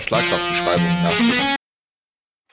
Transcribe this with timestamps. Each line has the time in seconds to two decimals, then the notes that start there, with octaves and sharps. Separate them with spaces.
0.16 F3
0.77 F3
1.09 G#3
1.19 A#3
1.29 B3
1.39 C#4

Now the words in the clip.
Schlagkraftbeschreibungen nachgucken.